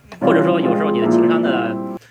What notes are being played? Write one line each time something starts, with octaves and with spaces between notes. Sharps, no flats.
C3 E3 G3 C#4 F4
F3 G#3 C4 F4
A#2 F3 A#3 E4
G3 C4 E4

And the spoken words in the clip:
或者说有时候你的情商的